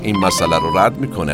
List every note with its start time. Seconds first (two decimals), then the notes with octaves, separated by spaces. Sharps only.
0.15 C6
0.23 A5
0.30 C6
0.38 D5
0.46 B5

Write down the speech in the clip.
این مسئله رو رد می‌کنه